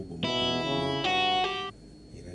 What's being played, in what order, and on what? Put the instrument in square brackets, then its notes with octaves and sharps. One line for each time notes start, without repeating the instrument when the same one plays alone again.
[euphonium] B2 [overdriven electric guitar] E4
[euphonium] C#3
[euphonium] G2 [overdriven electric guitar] F#4
[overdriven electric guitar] G4